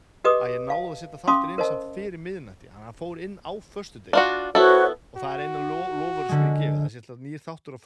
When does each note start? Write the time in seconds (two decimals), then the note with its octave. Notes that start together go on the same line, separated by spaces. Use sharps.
0.24 G4 A4 B4 D#5 D6 D#6
0.70 F5 A5
1.28 C#4 F5 A5 C6 D6 D#6
1.58 A#4 C5 D#5 A5
4.13 D4 F4 F#4
4.55 B3 E4 F#4 A4 C5 C#5
5.17 F#4
6.29 D3 G#3